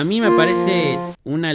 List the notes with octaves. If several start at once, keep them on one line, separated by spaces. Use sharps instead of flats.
A#3 F4
F3
C#3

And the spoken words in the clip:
a mí me parece una